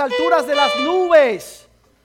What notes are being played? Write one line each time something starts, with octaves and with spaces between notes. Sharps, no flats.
B4
D5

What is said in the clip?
alturas de las nubes.